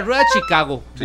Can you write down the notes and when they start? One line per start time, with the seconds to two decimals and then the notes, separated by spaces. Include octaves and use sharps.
0.19 A#5
0.31 C5
0.42 E6